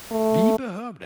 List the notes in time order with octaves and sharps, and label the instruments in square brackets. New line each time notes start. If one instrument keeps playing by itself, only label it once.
[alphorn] A3